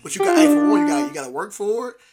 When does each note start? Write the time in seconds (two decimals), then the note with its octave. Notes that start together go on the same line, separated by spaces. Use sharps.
0.19 G4
0.28 F4
0.37 D#4
0.45 D4